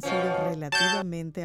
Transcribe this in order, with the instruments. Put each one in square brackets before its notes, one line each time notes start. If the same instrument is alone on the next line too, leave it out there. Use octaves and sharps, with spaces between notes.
[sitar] B2 F3 C#4
[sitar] F#3 [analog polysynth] A5 G6